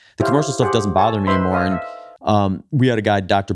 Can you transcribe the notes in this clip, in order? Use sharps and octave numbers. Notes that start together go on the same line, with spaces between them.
E4 G4 C5 C#5 E5 F5
G4 G#4 C5 F#5
A4 C#5 G#5 A5 C#6
D#4 B4 C5 E5 B5 C6
A4 D#5 F5 D#6
E5